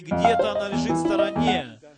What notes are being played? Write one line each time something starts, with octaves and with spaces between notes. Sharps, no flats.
F2
F5
C5
D#5
E2
E3
E4
D#5
E2
F#5